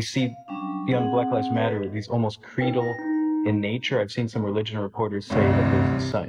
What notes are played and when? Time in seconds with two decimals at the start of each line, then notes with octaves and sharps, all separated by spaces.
0.21 F5
0.48 F#3 G3 C#4 D4
0.91 C4 G#4 F#5
1.54 B4 D#5
2.60 E4 B4 G5
2.80 A#6
2.99 D#4
5.30 A1 D2 G2 C3 E3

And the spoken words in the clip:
see beyond Black Lives Matter these almost creedal in nature. I've seen some religion reporters say that there's these, si-